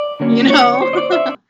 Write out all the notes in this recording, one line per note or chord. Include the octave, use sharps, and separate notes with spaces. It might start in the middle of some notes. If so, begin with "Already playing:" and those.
Already playing: D5
D3 F#3 A#3 C#4
C#5
C#5
C5
D#5
D5
E5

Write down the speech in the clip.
you know?